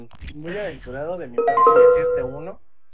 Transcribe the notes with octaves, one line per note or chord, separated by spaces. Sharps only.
A#4
F5
C6
A#4
B4